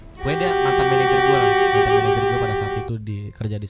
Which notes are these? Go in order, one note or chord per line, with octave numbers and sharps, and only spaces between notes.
F#4 G4